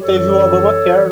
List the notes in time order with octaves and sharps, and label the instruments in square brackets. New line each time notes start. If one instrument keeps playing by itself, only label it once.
[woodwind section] F#2 E3 A4 C#5
E3